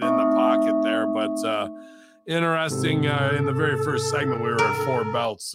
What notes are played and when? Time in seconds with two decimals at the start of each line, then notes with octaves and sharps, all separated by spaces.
0.01 A3 C4 D#4 E5 C#6 D#6
2.70 G#2 C3 A4
4.59 A#4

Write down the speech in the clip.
in the pocket there. But uh, interesting. Uh, in the very first segment, we were at four belts,